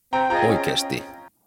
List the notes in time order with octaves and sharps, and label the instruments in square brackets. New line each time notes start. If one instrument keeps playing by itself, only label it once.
[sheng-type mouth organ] C4 [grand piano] G5 A#5
[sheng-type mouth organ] F4 G#4 D#5 [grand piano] G5 A#5
[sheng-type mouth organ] C#4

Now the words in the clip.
oikeasti